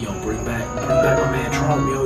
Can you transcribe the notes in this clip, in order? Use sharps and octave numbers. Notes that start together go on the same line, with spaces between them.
F#3
A#2
A#2
B3
C#3 D#5
E5
F#3 A#4
C#3 A#4
B3
C#3
C#4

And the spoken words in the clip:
yo, bring back, bring back my man Trump. Yo,